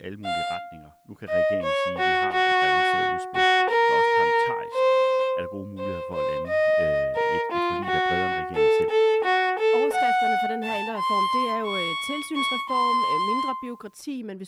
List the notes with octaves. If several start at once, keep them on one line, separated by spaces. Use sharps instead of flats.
F5
D#5
C#5
F#4
F#4
F#4
A#4
C5
C5
C5
D#5
A#4
F4
F#4
A4
A4
F#4
A4
F#5
A5
C6
C#6
C#6
C6